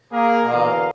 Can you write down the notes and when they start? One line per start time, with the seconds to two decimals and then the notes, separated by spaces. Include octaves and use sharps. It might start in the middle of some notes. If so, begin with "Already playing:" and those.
0.12 A#3 G#4 A#4
0.52 B2 D3 E3 A#4 D#5 F5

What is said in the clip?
uh,